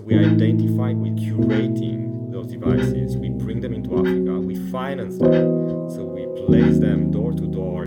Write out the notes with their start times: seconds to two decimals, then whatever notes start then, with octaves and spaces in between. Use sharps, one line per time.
0.11 A2 E3 A3 D#4
1.38 B2 A3 E4
2.65 C2 B2 G3 C4
3.92 F#3 C4 F#4
5.20 E3 B3 F#4 C5 D#5
6.48 D#2 D#3 F#3 C4